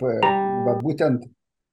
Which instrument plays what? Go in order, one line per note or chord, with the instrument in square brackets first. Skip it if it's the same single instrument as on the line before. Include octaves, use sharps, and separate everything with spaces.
[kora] G3 [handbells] A#5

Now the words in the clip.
va, būtent